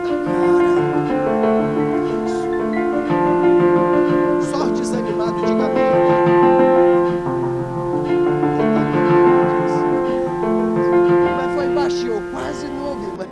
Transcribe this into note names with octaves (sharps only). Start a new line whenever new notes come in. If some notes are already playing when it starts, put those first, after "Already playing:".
Already playing: F4
D4
F3
F4
F4
D3
D3
C4
A3
A3
D3
D3
F4
A3
F4
F4
A3
F4
D4
F3
D4
F4
F3
F3
D4
F3
D4
F3
A3
A3
F3
F3
F3
A3
C4
C4
F3
F3
F3
C4
C4
F4
F3
F3
C3
C3
F3
F3
D3
F4
D3
D3
A3
D3
F3
F3
C4
F3
F3
F3
C4
C4
F3
A3
A3
F3
F4
F3
F4